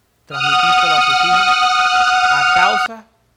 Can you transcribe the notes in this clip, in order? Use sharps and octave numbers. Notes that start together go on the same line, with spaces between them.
F#5 D#6 F6